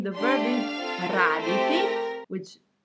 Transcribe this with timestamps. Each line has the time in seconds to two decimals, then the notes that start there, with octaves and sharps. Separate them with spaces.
0.15 A3 D4 G4 C6
0.47 F5
0.78 C4 F4 A4
1.09 A#4
1.40 A3 C4 G4 C5
1.73 A#4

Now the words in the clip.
The verb is raditi, which